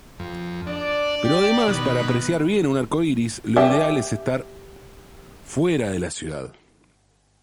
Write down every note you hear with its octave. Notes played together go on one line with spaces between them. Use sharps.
F2
D4 D5
G4
B2 D#3 B4
G4 E5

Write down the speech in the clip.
Pero además, para apreciar bien un arco iris, lo ideal es estar fuera de la ciudad.